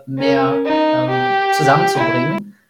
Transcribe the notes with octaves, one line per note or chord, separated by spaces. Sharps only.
C#4 A#4
D#4
G4
E4